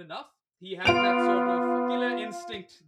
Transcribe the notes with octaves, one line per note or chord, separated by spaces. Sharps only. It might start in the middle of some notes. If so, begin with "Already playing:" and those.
B3 F4 D7 F7